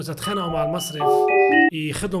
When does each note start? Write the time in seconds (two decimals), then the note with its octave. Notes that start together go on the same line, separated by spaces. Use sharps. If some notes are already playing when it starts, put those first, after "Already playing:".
0.23 D#6 F#7
0.47 E5 G5
0.78 F#7
1.00 F#4 G#4 D5 F#5 A5 D6
1.28 G4 D5 F#5 G#5 B6 D#7
1.49 D4 E4 F#5 A#6 E7 F#7